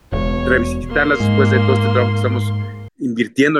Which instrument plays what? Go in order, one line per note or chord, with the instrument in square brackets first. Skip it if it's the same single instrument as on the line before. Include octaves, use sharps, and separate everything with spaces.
[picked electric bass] E1 [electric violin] C#5
[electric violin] A#3 C6
[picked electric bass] G#2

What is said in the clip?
revisitarlas después de todo este trabajo que estamos invirtiendo